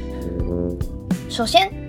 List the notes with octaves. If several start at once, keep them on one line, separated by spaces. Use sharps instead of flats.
F2
F2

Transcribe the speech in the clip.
首先，